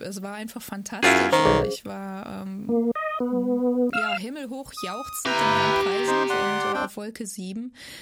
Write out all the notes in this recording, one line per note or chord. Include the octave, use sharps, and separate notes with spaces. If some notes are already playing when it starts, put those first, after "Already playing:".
F#2 C#4 E4 F4 G#4 E5 F5
D#3 C5
B1 G#4
A#3
D#5
B3
F5 E6 F6
D#6
E4 G4 B4 G5 A#5
D#4 C5
D5 F#5 C6
C4 D4 G5